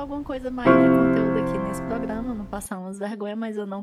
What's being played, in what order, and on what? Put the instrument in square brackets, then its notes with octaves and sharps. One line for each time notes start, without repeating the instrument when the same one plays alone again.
[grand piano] C3 F3 E4 C5 C#6 F6